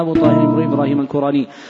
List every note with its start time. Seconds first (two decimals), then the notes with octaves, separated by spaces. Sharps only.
0.15 E4
0.24 B2 G3 A#3 D#4